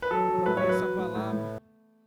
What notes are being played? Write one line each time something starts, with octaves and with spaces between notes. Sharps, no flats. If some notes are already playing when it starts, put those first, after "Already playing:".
B4
F#3 A4
F#3
A2 B4
C#5
F#3
B4
F#3
A2
A2
A2